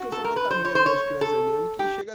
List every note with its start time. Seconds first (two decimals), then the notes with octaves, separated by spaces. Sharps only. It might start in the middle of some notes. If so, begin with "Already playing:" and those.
Already playing: F#4
0.12 A4
0.24 A#4
0.36 B4
0.51 C5
0.65 C#5
0.75 C5
0.86 C#5
1.21 A4
1.79 G4